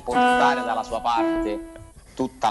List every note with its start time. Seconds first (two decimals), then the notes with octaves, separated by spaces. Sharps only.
0.13 B3
1.17 E4